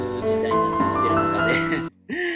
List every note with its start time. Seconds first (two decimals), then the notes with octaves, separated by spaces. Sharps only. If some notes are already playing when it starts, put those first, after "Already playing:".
Already playing: G2
0.22 A3
0.51 E3 C6
0.73 C6
0.80 G2
0.95 D6
1.09 E3
1.17 E6
1.38 E3 F6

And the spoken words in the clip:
う時代になってきてる中で